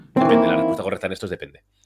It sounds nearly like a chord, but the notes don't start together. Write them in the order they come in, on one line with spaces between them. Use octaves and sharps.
C4 E3 D#3 A#3 E4